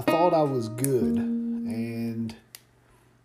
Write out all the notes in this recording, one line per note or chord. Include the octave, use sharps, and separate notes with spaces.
D#4
A#3